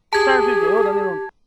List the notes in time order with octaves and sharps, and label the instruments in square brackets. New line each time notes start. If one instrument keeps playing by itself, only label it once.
[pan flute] G4 [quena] G#4 [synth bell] A5 G#6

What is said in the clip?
三十岁左右的那种